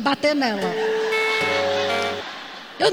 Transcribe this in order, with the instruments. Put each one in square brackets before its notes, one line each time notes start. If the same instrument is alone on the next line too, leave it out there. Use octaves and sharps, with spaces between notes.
[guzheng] A3
[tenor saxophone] A4
[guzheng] G2 F#3 G#3
[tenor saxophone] A#3